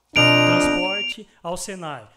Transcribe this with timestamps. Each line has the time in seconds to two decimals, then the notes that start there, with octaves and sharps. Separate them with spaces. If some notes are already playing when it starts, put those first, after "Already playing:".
0.16 F2 B2 F3 D4 D#5 D7 F7
0.63 B3